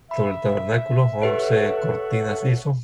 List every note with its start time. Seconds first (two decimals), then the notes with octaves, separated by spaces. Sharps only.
0.11 E5 B5
1.22 G4 A4 B4 C#5 F#5 D7